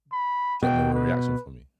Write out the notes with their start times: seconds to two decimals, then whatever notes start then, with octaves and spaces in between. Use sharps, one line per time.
0.12 B5
0.63 B2 G5
0.95 B4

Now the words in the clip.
get more reaction from me.